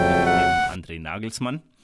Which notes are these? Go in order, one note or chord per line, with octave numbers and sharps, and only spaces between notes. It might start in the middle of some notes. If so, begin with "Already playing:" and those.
Already playing: F2 C#3 F#3 A3 G5
F#5